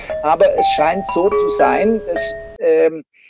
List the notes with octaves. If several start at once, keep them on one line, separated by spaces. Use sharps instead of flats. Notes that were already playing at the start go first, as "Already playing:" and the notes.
D#5
G5
E5
B5
G#4
D5
E5